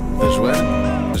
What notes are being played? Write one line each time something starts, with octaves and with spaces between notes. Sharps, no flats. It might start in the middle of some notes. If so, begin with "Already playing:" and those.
Already playing: D3 G3 B3
C5
D#5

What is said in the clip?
da Joana, das